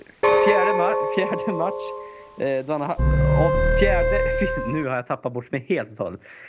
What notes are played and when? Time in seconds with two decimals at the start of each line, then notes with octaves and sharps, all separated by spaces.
0.23 G#4 C5 D5 A5 C6 C#6
2.99 B1 D3 C5
3.54 D#1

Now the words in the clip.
fjärde, mar, fjärde match. Eh, fjärde, nu har jag tappat bort mig helt totalt.